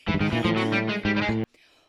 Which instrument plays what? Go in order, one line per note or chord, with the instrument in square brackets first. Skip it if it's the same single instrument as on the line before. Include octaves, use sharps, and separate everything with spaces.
[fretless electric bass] G#2 [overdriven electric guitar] E3
[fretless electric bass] G2
[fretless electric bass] G#2 [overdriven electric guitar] D#3
[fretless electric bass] A#2 [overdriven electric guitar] E3
[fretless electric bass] A2 [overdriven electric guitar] F3
[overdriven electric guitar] F#3
G3
G#3
[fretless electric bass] G#2 [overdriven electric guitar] G3
[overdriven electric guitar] G3
G#3
[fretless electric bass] A2